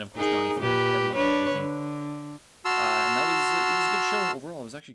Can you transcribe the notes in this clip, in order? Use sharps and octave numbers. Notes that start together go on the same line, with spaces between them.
D#4 G#4 A#4
A#2 G4 B4
D4 B4 C#5
D3
F#4 A5 C6 E6 F6